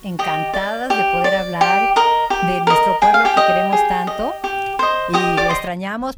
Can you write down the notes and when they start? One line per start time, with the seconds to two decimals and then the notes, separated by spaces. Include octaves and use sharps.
0.19 G4 D#5
0.54 D5
0.90 G4
1.24 D5
1.61 G4
1.96 A#4 D#5
2.30 G4
2.67 A#4 D#5
3.02 G#4 G5
3.14 F5
3.25 G4 G5
3.37 D#5
3.72 G#4
4.07 D#5
4.44 G4
4.79 C5 D#5
5.13 G4 D#5 D#6
5.37 D5 D6
5.49 C5 D#5